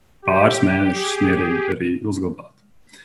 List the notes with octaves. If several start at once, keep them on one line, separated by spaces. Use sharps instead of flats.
G4
G#4
G#4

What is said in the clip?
pāris mēnešus mierīgi arī uzglabāt.